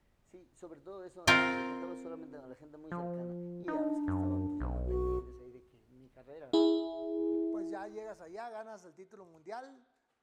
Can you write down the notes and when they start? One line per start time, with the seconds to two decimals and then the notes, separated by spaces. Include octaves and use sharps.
1.27 C4 F4 A#4
2.92 F3
3.68 D4 D#4
4.08 F#2
4.60 B1
4.87 F#4
6.53 E4 G#4